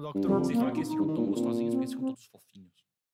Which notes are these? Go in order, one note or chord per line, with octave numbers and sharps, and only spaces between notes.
G2
F2 G3
A#3
C4
D#4
D#4
G2
D#3
A#2
G2
A#2 C4
C4
C4